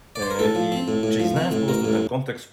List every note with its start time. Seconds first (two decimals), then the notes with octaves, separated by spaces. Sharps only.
0.16 D5
0.22 C5
0.31 A#4
0.39 A2 A4
0.55 F3
0.72 C4
0.88 A2
1.03 A2
1.20 F3
1.36 C4
1.51 A2
1.68 A1 A#4
1.84 A2